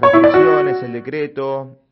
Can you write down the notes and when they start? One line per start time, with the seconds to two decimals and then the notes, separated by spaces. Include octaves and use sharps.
0.03 C#5
0.13 E4
0.24 D5
0.34 F#4